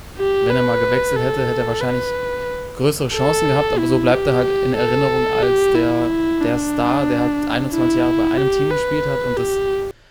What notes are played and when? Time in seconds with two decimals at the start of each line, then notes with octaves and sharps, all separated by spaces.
0.18 G4
0.51 B4
1.16 A4
1.81 B4
3.14 A4
3.79 E4
4.11 G4
4.77 A4
5.43 G4
5.75 E4
6.41 D4
7.73 E4
8.37 G4
8.71 B4
9.37 G4